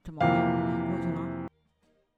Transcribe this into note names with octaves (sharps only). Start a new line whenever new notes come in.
F2 C3 E3 A#3 F5